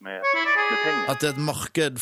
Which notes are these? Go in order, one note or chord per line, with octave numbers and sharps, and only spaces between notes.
C#5
E4
D5
G#4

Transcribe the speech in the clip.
med med penger. At det er et marked